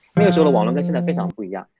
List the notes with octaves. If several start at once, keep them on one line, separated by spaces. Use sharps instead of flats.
F3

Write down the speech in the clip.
那个时候的网络跟现在非常不一样。